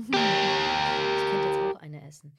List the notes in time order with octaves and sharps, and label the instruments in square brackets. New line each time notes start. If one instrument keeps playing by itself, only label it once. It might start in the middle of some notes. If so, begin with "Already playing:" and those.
[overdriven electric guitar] G4 A#4